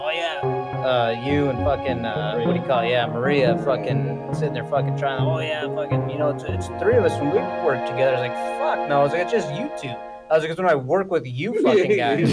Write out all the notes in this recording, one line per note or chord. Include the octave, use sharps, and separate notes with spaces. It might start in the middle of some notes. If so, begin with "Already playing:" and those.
Already playing: F#4 C#5 G#5
C3
C3
F#2
F#2
F2
D#3
F3
F3
D#3 A#3 D#4 G#4
F#3
D#3
F3
D#3
C#3
C#3
D#3
C#3
C3
C#3
C3
C3
F#2 A#3 F4 C5 D#5 G#5
G#2
F#3